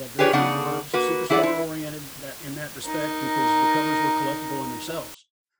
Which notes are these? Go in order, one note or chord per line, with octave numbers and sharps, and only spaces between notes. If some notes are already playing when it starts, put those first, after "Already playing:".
G4 G#4 B4 C#5 D5
C#3 B3 D4 D#4 G#4 F#5
A#3 F#4 B4
E3 E4 G#4 B4 D5 F#5
E4
D#4 A#4